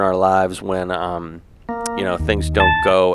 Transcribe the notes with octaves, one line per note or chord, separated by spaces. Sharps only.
A#3
D#2
A5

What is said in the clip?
our lives when, um, you know, things don't go